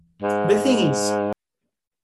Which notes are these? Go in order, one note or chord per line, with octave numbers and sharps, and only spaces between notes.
G#2